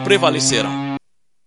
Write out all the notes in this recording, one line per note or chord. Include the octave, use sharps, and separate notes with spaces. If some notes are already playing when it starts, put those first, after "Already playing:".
Already playing: C3
C#3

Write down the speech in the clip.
prevalecerão